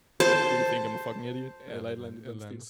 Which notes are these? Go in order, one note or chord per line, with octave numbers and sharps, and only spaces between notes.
C5 A5